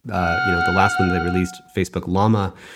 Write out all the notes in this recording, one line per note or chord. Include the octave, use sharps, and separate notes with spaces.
F#5 F6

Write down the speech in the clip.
Uh, you know, the last one they released, Facebook Llama,